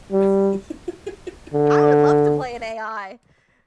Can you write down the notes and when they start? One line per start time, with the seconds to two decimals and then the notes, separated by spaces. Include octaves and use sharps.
0.12 G3
1.53 D3